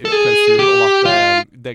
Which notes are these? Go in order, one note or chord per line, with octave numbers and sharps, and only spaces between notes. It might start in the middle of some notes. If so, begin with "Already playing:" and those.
A4
G#4
G4
F4